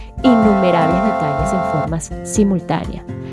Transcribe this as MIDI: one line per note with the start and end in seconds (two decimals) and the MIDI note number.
0.24 1.85 57
0.24 1.85 60
0.24 1.85 77